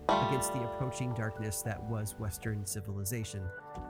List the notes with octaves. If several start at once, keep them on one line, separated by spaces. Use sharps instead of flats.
G3 A3 F4